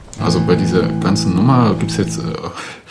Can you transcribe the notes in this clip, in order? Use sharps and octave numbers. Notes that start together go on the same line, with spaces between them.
A2 E3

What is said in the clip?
Also bei dieser ganzen Nummer gibt es jetzt äh,